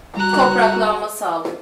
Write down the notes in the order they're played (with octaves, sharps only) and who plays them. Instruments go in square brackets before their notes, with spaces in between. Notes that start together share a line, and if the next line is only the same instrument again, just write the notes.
[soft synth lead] G3 [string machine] F#4 [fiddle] A#5 F#6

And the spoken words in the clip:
topraklanma sağlıyor.